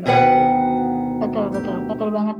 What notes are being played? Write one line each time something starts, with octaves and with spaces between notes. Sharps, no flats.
D2 B2 D#3 B4 F#5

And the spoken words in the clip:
nggak tuh Pit? betul betul betul banget